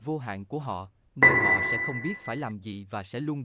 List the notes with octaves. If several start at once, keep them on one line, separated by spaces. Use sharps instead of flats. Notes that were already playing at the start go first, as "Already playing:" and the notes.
B6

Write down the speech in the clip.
vô hạn của họ, nơi họ sẽ không biết phải làm gì và sẽ luôn